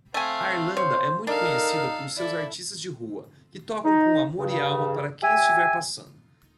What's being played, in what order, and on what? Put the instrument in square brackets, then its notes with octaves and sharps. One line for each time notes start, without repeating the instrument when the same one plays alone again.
[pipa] A3 G#5 [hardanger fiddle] C4 F5
[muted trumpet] C5 [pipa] C#5
[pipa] D4 [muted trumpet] D#4 [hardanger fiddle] A4 F5 [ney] A#4
[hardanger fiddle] E4 A4 [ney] D5
[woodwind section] D#4
G2 C#3
G4 E5 G#5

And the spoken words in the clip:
A Irlanda é muito conhecida por seus artistas de rua, que tocam com amor e alma para quem estiver passando.